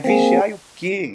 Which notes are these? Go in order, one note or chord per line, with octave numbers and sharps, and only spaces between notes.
A#3 C4 G#4